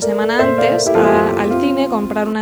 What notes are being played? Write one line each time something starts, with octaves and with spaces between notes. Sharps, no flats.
A3 A#4 D5
A3
A#2 C5 E5
A3 D5 F5
A#3
E4 G4
F3 F4 A4
E4 G4
F3
F3
C4 F4